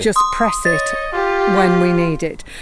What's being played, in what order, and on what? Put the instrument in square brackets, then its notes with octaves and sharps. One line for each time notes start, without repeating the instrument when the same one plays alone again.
[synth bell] C6 D#6
[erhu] C#5 [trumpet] D#5 [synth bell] A6
[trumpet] F4 [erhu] G4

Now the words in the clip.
just press it when we need it.